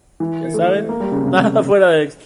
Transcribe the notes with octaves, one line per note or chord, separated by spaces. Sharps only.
E3
A3
A#3
G3
C#3
C3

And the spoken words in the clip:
Ya Sí, saben, no, nada fuera de,